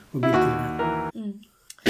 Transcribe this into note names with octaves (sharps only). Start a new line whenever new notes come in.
E4
D#2 F#4
E3 A#4